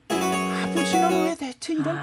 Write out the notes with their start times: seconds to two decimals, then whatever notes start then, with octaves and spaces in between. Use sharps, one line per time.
0.10 F#2 E3 E4 G#4
0.21 F#4 B4
0.32 G#4 C#5
0.77 G#4 C#5
0.93 F#4 B4
1.09 C#4 F#4